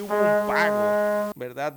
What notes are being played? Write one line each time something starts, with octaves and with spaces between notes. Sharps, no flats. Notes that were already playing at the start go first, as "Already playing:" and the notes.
G#3
G#3